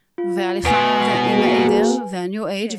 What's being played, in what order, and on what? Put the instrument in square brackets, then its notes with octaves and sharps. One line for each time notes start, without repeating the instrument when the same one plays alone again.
[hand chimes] F4
[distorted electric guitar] B2 [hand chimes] B4 G#5 D7
[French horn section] A#3 F#4 G#4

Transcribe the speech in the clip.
והליכה עם העדר, והניו אייג', כן.